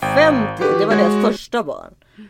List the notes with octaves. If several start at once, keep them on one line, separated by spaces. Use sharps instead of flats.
G#1 G5
F#4 G4 B4
G#3 F#4 C#5 G#6